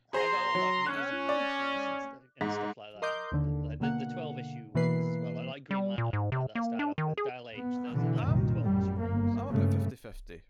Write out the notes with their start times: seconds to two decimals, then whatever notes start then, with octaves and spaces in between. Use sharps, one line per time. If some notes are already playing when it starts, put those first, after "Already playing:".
0.13 G#4 C5 A#5 C6
0.55 F#3
0.86 C#4 F#6
1.29 D5
2.41 G#2
3.02 A#4 D#5 C6 D6 D#6 G6
3.32 D#2 D3
3.80 B2 D3 A#3 F#5
4.75 B2 E3 A#3 B4 C7
5.71 G3
5.98 A#2
6.13 G#2
6.32 C3
6.55 A#3
6.79 D4
6.98 D#3
7.17 G#4
7.55 B3
7.93 B2 D3 E3
8.23 C2 F#2 A#2 D#3
8.60 A1 F#2 G3
9.01 G1 A#3
9.50 G2 C#3 A3